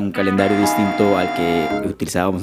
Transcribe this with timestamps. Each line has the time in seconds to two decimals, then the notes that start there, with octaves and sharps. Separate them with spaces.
0.16 B3
0.38 B2 D3 F5
0.63 D#4 G#5 B5
1.70 C#2 D#4